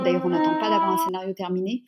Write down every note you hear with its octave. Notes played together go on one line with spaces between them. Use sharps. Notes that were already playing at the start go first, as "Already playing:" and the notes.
Already playing: C4
D#4
E4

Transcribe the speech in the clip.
D'ailleurs, on n'attend pas d'avoir un scénario terminé.